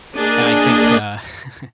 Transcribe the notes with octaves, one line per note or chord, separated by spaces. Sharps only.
A#3 D4 G#4 D#5